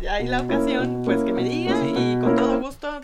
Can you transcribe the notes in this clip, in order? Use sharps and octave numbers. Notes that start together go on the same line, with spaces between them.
B2
A#3 C#4 E4
B2
A#3 C#4 E4
B2
A#3 C#4 E4
B2
A#3 C#4 E4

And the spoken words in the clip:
hay la ocasión, pues que me diga Sí. y con todo gusto,